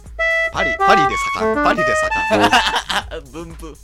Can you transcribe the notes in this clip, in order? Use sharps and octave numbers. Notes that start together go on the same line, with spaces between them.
E5
E5
G4
C#6
A3
D4
D#5
A5
G#2
A5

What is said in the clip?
パリパリで盛ん。パリで盛ん。あ 分布。